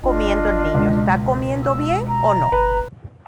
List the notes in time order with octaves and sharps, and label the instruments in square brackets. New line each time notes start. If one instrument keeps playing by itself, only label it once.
[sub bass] G1 [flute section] D4 F4 D#5
[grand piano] C#2 [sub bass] B2
[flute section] E6
A#5
[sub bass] G1 [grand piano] B4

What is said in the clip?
comiendo el niño? ¿Está comiendo bien o no?